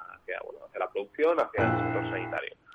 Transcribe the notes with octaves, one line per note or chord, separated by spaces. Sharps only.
A#1 E4 G5 F#6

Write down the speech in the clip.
hacia, bueno, hacia la producción, hacia el sector sanitario.